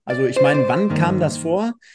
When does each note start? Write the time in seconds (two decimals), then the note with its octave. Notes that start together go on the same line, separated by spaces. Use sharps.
0.10 D5
0.36 C5
0.45 D5
0.54 C5
0.90 G2 D#3 A#3